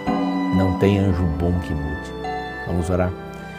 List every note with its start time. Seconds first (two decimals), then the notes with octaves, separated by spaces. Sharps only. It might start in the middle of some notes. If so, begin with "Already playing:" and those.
0.07 F#3 A3 C#4 F#5
2.24 F#5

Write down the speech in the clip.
não tem anjo bom que mude. Vamos orar?